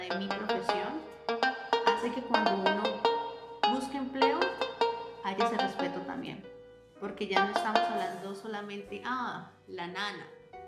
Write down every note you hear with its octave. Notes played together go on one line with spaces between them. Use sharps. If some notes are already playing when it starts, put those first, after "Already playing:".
F3
G3
A#3
G#3
A#3
C4
A#4
A#4
D#4
F4
D#4
C5
A#4
G#4
A#4
C5
C5
A#4
A#3
C4
C#4
G4
F4
F4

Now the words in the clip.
de mi profesión, hace que cuando uno busque empleo haya ese respeto también. Porque ya no estamos hablando solamente, ah, la nana,